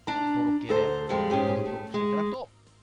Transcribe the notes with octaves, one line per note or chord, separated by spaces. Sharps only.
D4 A#5
D2 A4 C5 A#5
F2 G3 G#3
G#2 C#4 G4 G#4
A3
G#3